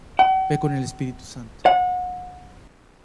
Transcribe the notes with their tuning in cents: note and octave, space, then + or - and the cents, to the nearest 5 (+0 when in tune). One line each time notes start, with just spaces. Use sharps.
F#5 +45
F#5 -30